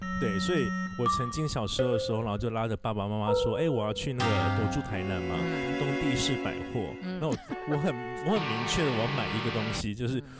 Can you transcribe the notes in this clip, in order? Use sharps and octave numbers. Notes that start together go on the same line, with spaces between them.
F#3 E6 A#6
D6
C5
A#4 B4 A#5
G2 C3 D#4 G4 F5
A#3 C#4 F#4 B4 E5 F5
F#4 A4
D#3 G3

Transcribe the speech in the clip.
对，所以我曾经小时候的时候，然后就拉着爸爸妈妈说：“哎，我要去那个，我住台南嘛，嗯、东地市百货。嗯、那我我很我很明确的，我要买一个东西，就是